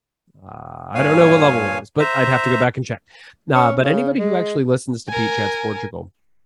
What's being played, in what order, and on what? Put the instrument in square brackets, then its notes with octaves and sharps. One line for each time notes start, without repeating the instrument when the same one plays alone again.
[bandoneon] G2 A#2 C#5 F5 G#5
C5 E5 A#5
[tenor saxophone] C#4
C#3
G#3
[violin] A#4 G#5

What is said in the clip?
uh, I don't know what level it is, but I'd have to go back and check. Uh, but anybody who actually listens to Pete Chats Portugal,